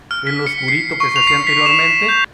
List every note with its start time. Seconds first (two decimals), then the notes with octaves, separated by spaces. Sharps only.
0.11 F6
0.27 B6
0.47 C#7
0.68 C7
1.00 C#6
1.16 F7
1.27 C7
1.47 B6
1.66 E7
2.08 G6